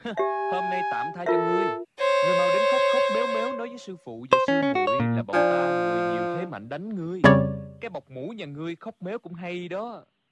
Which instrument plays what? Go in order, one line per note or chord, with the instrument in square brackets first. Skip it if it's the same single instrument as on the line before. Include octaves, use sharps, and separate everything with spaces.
[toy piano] G4 E5 [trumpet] G#5
[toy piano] F4 A#4 E5 [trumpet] A4
[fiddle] C5 C#5
[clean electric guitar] C5
C#4
C#4
F#4
C#5
A#2
[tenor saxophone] F3 [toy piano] D4 D#4 D5
[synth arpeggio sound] F2 C#3 G3 C#5 D5